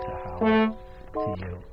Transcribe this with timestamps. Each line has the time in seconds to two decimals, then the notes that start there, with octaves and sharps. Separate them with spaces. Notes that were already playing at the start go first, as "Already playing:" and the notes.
Already playing: F#4 C5 F#5 B5
0.42 A3
1.15 D#4 A4 D#5 F#5 C6